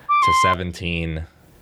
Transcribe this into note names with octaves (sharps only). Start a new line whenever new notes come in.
D6
C6